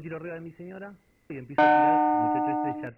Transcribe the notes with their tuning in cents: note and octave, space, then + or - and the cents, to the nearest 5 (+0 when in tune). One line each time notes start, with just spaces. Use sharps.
D#4 -45 F#5 +0